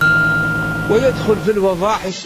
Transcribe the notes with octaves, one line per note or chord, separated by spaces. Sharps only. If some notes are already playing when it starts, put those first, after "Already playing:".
A1 D#3 F6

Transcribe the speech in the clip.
ويدخل في الفواحش